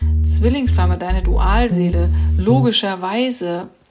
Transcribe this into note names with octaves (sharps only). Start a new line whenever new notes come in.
D#2
E2
A1
G#1
F3
D#2
C3